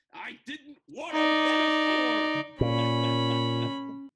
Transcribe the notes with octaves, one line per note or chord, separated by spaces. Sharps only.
D#4 D5
A#2 C#4 B5